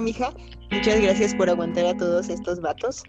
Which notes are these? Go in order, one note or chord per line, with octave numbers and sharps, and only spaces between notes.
G#3 B3 G#4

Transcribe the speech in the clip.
mija, muchas gracias por aguantar a todos estos vatos.